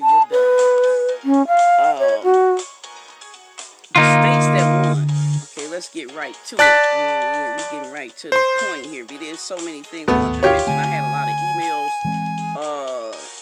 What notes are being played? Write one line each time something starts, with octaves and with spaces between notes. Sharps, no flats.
A5
B4
C#4
F5
C#5
F#4
D3 A#3 D#4 F4
D5 A5 F#6 A6 B6
C5 C6
D1 G#1 D#2 A3 B3
F4 G4 C#5
D3 A3 C4 G#5
E3 G#3 C4